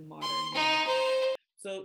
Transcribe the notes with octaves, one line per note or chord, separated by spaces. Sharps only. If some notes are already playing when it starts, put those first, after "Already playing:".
C6
D#4
C5